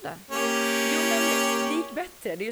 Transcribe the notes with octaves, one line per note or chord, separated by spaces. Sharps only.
A#3 C#4 G4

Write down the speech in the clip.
då? Jo, men det gick bättre. Det är ju